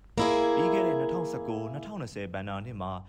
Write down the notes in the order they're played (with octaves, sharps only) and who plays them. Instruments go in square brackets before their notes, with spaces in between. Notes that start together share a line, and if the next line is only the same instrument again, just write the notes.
[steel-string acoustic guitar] A#3 E4 G#4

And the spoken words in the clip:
ပြီးခဲ့တဲ့2019-2020ဘဏ္ဍာနှစ်မှာ